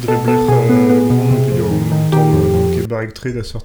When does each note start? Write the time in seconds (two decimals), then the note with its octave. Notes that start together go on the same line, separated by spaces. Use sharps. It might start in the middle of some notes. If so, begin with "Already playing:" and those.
0.08 B2 A4
0.28 B3 A4
0.48 B2 G#4
0.70 B3
0.90 B3
1.10 B2
1.31 C3
1.51 F2
1.71 D#3
1.92 D#3
2.12 D#3 G4
2.33 F2
2.54 F2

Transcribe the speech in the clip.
dre bler euh, mon, pe ur an un tamm non ket barek tre da sort